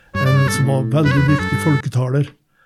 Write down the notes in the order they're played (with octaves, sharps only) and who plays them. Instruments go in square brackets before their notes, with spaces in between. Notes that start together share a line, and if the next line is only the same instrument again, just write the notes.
[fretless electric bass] G2 [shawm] C#5
[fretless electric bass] G2 [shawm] D5
[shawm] C#5
[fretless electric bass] G2 [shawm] A4
[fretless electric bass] B2
A2
[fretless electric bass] F#2 [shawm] B4
[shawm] C#5
[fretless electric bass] E2 [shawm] B4
[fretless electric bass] F#2 [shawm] C#5
[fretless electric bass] F#2 [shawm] A4
[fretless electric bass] G2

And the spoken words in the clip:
en som var veldig dyktig folketaler.